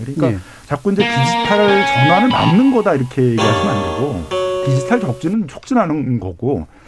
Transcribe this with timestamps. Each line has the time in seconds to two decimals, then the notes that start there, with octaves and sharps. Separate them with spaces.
1.00 A#3
1.45 A#4
1.68 C#5 G#5
2.31 A5 B5
3.38 D#3 G3 A#3 D4 C#5
4.31 F#3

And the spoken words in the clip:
그러니까 네. 자꾸 이제 디지털 전환을 막는 거다 이렇게 얘기하시면 안 되고 디지털 촉진은 촉진하는 거고